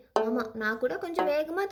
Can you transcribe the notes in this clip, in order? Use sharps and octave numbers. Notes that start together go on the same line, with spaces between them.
A3
F#3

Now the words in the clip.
ஆமாம் நான் கூட கொஞ்சம் வேகமாக